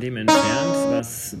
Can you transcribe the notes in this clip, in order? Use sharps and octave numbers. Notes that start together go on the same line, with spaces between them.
D#4
C#4